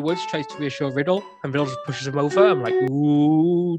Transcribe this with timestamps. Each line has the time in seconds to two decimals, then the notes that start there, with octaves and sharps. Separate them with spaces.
0.08 A4
0.50 C#5
1.17 B5
1.58 D5
1.87 G5
2.31 F#4
2.66 F#4